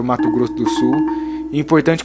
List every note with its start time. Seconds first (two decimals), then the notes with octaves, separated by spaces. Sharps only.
0.19 D#4
0.25 E4
0.66 E4
0.76 D#4
0.93 D#4
1.08 E4